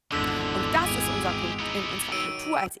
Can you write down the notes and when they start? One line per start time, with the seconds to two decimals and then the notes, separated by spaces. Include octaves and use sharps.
0.12 G#1 E2 D3 F3 G#3 D6 E6 B6
0.85 G#3 G4 G#5 B6 D7 F7
1.60 B3 D#4
2.12 D#3 F#3 E6 D7 D#7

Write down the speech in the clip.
Und das ist unser in unserer Kultur als